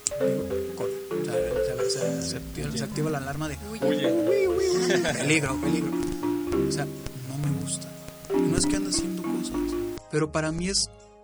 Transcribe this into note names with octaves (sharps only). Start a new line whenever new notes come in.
D5
G3 C4 A4 C5
G4 B4
G4 B4
E3 G3 D4 F4 A4
A4 C5
B4
A4 C5
G4 B4
E3 A3 C4 B4 D5
D3 G3 B3
G3 B3 D4 A4 C5
B4 D5
D5
A4 C5
F4 A4
F3 A3 C4
D4
F3 B3 D4 E4
E4
D4 F4
D4 F4
F4
D3 G3 C4 E4 G4
D3 F3 C4
G4
F3 C4 D4 F4
D4
E4
G3 B3 D4 E4
D4 F4
F4